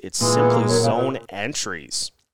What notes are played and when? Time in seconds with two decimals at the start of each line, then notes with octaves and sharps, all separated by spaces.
0.20 A#2 E3 G#3
0.38 B3
0.48 A#3
0.59 G#3
0.68 D#3 F#3
0.82 C#3
0.93 A#2